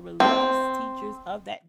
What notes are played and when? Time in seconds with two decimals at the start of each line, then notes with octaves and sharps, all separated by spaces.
0.20 C4